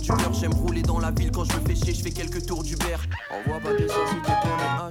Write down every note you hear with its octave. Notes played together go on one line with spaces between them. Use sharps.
G2 A3 B3 C4
G#4
D4 G#4 B4 D#5
D#4
D5 D#5 F5 G#5
E3 D4
B2 A#3 C#4 A#4